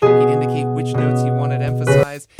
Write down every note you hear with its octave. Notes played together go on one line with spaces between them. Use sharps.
B2 B3 G#4
B2 B3
C#3 B4